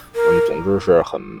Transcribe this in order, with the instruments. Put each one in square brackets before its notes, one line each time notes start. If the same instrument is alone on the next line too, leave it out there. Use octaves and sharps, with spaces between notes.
[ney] A#4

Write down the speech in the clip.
嗯，总之是很